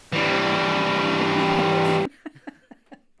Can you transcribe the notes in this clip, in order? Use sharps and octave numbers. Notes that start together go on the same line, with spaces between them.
E3 G3